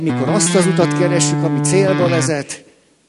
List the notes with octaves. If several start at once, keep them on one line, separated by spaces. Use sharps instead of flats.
B2
E3
F3
E3
D3
D3
B2
C3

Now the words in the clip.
mikor azt az utat keressük, ami célba vezet,